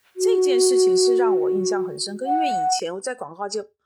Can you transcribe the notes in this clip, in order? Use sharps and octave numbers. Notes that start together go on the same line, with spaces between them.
F#4
F#5